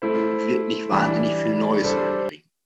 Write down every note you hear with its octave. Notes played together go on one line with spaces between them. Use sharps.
A3 E4 C5
E3 G3 D4
G3 D4 A4 C5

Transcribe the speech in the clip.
wird nicht wahnsinnig viel Neues mehr bringen.